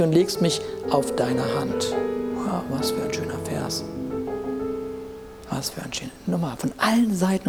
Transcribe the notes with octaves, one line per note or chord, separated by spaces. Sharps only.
G3 G#4
D#3 A4
D#3 G#4
G3
C3 G#4 A#4
A#3
A4 B4
A#3
A#4 C5
A#3
C#5
G3 A#4 C5
E2
A4 B4
B2
G#4 A#4
G3
E2
E2
E2
B2
C#2 A4
G#3
E3
E3
G#3
E3
C#2
C3
C3 A4
C2 G#4
C3 G#4
C2 A4